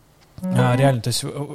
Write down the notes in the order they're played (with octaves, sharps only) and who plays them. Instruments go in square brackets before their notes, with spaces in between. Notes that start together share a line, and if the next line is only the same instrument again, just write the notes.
[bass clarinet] F#3
[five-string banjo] B4
[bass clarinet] C4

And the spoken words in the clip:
а, реально, то есть